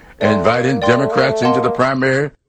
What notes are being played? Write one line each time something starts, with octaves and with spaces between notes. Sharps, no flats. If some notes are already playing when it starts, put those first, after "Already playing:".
A3 D5 G5 C6
A#3
A#3 D5 G5 C6
A3
A#3
A3
A#3 D#5 F#5 A5 C6
A#3